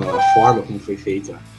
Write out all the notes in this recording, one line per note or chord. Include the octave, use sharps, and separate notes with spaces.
C#5
B4
G5